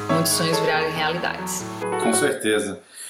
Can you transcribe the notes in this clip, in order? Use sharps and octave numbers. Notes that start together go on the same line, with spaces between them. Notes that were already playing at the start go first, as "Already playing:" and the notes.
Already playing: G#2
D#3 C#5 E5
G#3
G#3 A4 C#5
E2
E2
E2
F#3
A2
F#3 G#4 B4
F#4 A4
A2 F#4
F#4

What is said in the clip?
muitos sonhos virarem realidades. Com certeza.